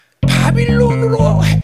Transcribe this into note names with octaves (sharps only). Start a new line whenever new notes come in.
F1
C#2
C3
G#1